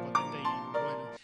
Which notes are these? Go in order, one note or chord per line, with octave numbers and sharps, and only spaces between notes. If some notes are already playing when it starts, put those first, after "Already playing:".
Already playing: A#2 F3
A#5 D6
A5 C6
A#4 D5